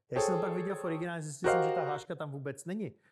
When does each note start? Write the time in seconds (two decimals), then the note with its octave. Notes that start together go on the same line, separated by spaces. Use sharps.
0.16 G#4 A4 C5 C#5 G5
1.44 F#4 G4 A#4 C5 D#5 F5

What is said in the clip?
Já jsem to pak viděl v originále, zjistil jsem, že ta hláška tam vůbec není.